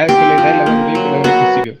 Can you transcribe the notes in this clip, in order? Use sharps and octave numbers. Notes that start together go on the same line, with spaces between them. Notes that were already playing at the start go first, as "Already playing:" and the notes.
C4 G4
F3
A#3
F#3
B3 F#4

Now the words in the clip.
ah, después la weá y la en el principio.